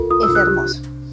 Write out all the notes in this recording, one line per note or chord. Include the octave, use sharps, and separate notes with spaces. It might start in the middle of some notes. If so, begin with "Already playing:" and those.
Already playing: F4 A4 A#4
F4 D#6
E6
F4
F#6
G4